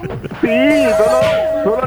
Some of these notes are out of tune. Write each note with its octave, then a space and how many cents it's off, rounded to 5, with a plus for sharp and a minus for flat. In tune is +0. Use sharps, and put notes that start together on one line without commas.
D#5 +45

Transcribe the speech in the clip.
Sí, solo, solo